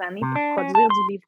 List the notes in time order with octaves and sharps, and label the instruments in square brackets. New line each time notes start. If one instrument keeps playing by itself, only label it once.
[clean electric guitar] C3
D4
C#4
A5
C6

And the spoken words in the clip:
années pour produire du livre